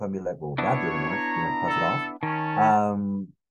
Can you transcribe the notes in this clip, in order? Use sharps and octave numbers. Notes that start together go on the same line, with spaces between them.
B3 D4 E4 C#5
A#5
A4
D#3 C#4 A5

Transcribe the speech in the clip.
and be like well that didn't work you know cross it off. Um